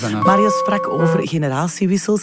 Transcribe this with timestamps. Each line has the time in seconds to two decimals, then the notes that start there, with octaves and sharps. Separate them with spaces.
0.22 C5 C#6
0.98 E3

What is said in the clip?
Maar je sprak over generatiewissels.